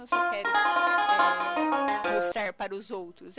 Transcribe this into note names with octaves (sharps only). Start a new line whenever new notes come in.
F4
A#4
G#4
F4
F4
F4
G#4
G#4
F4
G#4
F4
D#4
C#4
G#3
F3